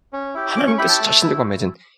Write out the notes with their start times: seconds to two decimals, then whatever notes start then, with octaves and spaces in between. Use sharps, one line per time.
0.13 C#4
0.34 E4 G4
0.56 C#4 D6
0.67 C#6
0.78 E4 G4 B5
0.89 A5
1.00 A3
1.21 E4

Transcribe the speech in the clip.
하나님께서 자신들과 맺은